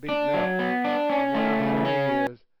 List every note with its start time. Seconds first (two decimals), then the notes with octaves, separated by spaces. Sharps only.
0.09 D4
0.34 F#3
0.59 B3
0.85 D4
1.10 C#4
1.35 A3
1.60 C#3
1.85 C#4